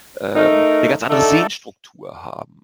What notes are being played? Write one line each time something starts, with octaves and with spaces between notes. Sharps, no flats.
A3 D#4 A#4
D3 A3 D#4 A4 D5